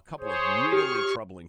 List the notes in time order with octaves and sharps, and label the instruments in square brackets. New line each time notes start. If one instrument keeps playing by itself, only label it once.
[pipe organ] G#4 C5 C#5
[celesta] G4 [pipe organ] C#6 F6